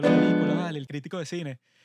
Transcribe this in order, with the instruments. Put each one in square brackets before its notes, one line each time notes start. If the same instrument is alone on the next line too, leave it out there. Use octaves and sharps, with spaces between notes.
[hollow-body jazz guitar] F3 G#3 B3 D4